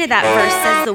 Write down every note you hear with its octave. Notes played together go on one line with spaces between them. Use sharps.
A2
F#4
D#4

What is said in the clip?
of that verse says the